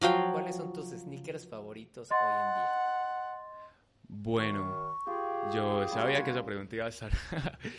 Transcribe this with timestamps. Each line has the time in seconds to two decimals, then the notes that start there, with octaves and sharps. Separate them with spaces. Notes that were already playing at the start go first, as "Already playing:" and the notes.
0.01 F3 F#3 F5 G5
2.11 D#5 F#5 C6 A6
4.33 F#2 D#3 C#6
5.07 F4 G4 G#4
5.91 G3 A#3 C#4 F4 F#4 G#6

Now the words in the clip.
¿Cuáles son tus sneakers favoritos hoy en día? Bueno, yo sabía que esa pregunta iba a estar.